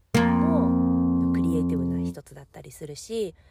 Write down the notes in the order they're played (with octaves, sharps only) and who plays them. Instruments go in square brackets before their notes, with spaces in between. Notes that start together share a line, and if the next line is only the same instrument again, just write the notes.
[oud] F2 A#3